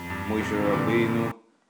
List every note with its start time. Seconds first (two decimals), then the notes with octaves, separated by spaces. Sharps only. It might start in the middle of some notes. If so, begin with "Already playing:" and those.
Already playing: F2
0.10 G2
0.40 A2 C3
0.57 D3
0.65 E3
0.73 A#2 D3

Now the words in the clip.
мой Шарабейну,